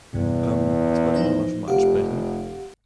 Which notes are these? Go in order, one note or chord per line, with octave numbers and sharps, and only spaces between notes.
E2 G2 C3
F3 D#4 C5
F1 G4 F5 F#5